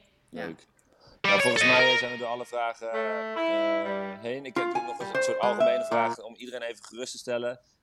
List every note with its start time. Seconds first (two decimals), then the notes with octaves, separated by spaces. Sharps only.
1.25 G3 D5
1.40 C#5
1.56 A4 D#5
1.79 A#4
2.94 A3
3.37 E4
3.85 G3
4.56 F4
4.75 G#5
5.00 G3
5.14 C5
5.43 G#3
5.60 E5
5.92 A#2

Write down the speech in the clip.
Ja. Leuk. Nou, volgens mij eh, zijn we door alle vragen eh, heen. Ik heb nog een soort algemene vraag om iedereen even gerust te stellen.